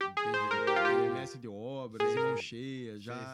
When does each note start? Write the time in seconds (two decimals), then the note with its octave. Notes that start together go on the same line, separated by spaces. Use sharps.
0.01 G4
0.17 G#4
0.34 C5
0.51 A#4
0.67 G4
0.76 F4
0.85 G4
2.00 G#4
2.17 A#4